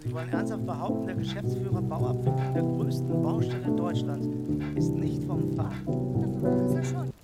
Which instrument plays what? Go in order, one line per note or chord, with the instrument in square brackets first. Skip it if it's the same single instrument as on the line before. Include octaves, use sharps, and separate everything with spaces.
[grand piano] B2
A3 C4 E4
B2
A3 C4 E4
C2
B2 G3
C2
B2 G3
C3
E3 B3 E4
C3
E3 B3 E4
B2
A3 D4
B2
A3 D4
D2
C3 E3 G3 D4
D2
C3 E3 G3 D4
C2
C3 F#3 B3 E4
C2
C3 F#3 B3 E4
C3